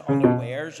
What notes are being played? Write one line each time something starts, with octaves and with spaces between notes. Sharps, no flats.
C#3
B2